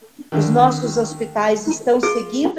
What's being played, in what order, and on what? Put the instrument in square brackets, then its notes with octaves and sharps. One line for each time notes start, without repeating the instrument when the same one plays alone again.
[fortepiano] D#2 D3 D#3
[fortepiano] F4 [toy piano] G#4